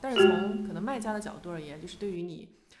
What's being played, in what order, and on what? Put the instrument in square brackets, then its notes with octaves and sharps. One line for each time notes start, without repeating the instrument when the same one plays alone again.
[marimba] G#3 F#4 G4